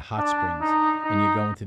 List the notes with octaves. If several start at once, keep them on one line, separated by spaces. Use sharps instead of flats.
D4
D#4
D#4